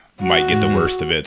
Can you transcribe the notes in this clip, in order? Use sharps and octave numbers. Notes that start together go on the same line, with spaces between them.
F#4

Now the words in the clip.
might get the worst of it.